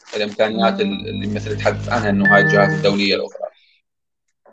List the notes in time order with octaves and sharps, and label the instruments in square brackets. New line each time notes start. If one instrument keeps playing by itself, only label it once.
[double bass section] G3
G#1
[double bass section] D#3 [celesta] A6